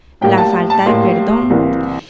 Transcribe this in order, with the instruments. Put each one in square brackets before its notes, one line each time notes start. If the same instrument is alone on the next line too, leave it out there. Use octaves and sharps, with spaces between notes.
[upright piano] A2 G3 A#3 G5
A5
A5
A2 G3 A#3 C6
C2 C3 E3 A#3